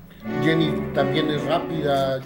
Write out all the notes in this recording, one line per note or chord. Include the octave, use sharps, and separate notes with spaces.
A2 E3 A3 D4 F#4
D2 C#3 G3
D2 C#3 G3 C#4 F#4
C#3 E3 B3 D4 F#4
D2 D3 F#3 C#4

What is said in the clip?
Jenny también es rápida.